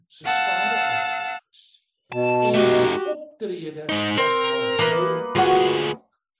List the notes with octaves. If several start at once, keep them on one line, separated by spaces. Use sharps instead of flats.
F5 F#5 A5 E6
B2 A5
A3 D#4 F#4 G4
G#3 D#4
C4 A#4
E3 A#3 B3 B4
D2 F4 F#4 G#4